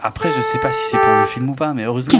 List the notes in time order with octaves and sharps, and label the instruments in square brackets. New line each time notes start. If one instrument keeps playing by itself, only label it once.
[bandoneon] A4
G4 A4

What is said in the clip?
Après, je sais pas si c'est pour le film ou pas, mais Qui heureusement.